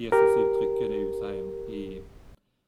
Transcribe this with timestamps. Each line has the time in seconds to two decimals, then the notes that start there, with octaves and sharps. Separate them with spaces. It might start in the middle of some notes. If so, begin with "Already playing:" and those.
0.12 G4 A#4